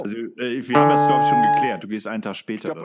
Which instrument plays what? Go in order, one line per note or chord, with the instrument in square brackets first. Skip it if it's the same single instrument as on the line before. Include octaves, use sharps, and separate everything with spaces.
[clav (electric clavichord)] D3 [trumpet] G#5